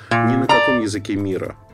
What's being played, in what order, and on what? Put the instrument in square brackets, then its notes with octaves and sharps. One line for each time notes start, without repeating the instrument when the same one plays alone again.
[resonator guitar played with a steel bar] A#2
[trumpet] D5 [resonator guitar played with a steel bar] A#5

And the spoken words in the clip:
Ни на каком языке мира.